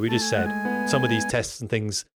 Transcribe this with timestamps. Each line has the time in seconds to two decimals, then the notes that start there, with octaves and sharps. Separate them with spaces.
0.09 A3 A5
0.21 G#5
0.34 G#3 F#5
0.46 G#5
0.65 B3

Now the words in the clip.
We just said some of these tests and things.